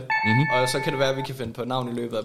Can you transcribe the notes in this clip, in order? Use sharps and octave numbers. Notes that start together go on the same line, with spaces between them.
A5 C#7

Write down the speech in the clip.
Mhm. Mm-hmm. Og så kan det være, at vi kan finde på et navn i løbet af